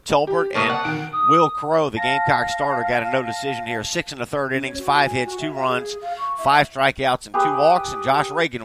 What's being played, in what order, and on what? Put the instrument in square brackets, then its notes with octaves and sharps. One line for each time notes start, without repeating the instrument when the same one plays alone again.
[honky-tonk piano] G4
[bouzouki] A#3 B3 [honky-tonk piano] A5 C#6 D#6
[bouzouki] F#5
[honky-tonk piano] D#3 D7
[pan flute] D#6
[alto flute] F5 [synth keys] A5 A#6
[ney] C#4
C#5
F#4
G#5
F#4
E5
F5
G#4
F5
C#6
E5
[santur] G4 G#4 B4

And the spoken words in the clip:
Tolbert and Will Crowe, the Gamecock starter, got a no decision here. Six in the third innings, five hits, two runs, five strikeouts, and two walks. And Josh Reagan